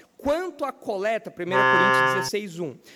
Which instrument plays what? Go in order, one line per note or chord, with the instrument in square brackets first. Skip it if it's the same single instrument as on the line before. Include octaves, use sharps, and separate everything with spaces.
[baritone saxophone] C3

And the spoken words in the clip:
quanto à coleta, 1 Coríntios 16, 1,